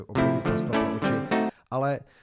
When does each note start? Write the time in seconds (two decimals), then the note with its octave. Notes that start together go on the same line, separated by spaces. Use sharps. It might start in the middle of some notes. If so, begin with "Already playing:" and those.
0.15 C3 F3 A3 C4 E4
0.45 D3 F3 A3
0.73 A3 C#4 E4 A4 D5
1.02 D3 G3 C4
1.31 A3 C4 D#4 F#4